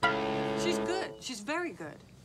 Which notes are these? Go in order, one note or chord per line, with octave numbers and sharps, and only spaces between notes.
C#2 A2 F5 B5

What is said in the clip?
She's good. She's very good.